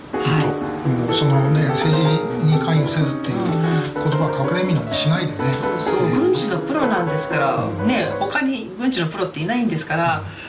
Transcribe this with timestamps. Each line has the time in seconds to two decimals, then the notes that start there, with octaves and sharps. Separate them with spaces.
0.13 D#2 F#4 G#4
0.38 D3
0.61 D#2
0.85 E3
1.09 E3 G4 A4
1.33 C#3
1.57 B2
1.69 G4 A4
1.81 B1 G#4 A#4
1.93 A#4 C5
2.04 B1 G#4 A#4
2.29 B2
2.52 C3 G4 A4
2.76 E2 D4 E4
3.00 C3 C#4 D#4
3.25 E2
3.48 D3 G4 A4
3.63 F#4 G#4
3.72 D3
3.96 D2 A4 B4
4.12 A#4 C5
4.19 D3
4.28 A#4 C5
4.44 D3 B4 C#5
4.67 D2
4.87 E5
4.91 D2 C#5 D#5
5.15 D3
5.39 D2 A4 B4
5.63 D2 A4 B4
5.86 D#3 G#4 A#4
6.10 D#3
6.35 C#3
6.58 E3
6.77 C5
6.82 C#2 A4 B4
7.06 C#2 B4 C#5
7.30 E3 A#4 C5
7.54 G#2
7.78 G#1 B4 C#5
7.94 C5 D5
8.02 G#1
8.11 B4 C#5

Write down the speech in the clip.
はい。もうそのね政治に関与せずっていう言葉は隠れみのにしないでね、そうそう、えー、軍事のプロなんですから、うん、ね他に軍事のプロっていないんですから、うん、